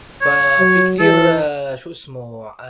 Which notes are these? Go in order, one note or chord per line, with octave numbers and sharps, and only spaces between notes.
C#5
F#3
E3 A4